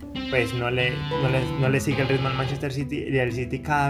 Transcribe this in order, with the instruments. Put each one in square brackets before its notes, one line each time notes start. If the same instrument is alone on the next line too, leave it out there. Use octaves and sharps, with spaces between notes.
[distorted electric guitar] C4
D3
[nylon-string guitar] D#2 E3 B4
G#2
[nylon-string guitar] A#2 F3 C5 [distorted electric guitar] G4 G#4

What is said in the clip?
pues no le, no le, sigue el ritmo al Manchester City y el City cada